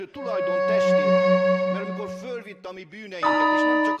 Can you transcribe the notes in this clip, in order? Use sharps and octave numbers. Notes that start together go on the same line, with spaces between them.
F#3 C#5
D#4 D5 A#5 B5 D#6